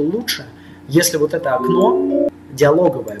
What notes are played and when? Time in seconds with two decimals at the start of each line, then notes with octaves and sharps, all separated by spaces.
1.43 C6
1.58 B3 F#4 G4 C6
1.77 F4 F#4 A4 C5 E5 F5
1.94 C#4
2.10 D4 F4 C#5 D5 E5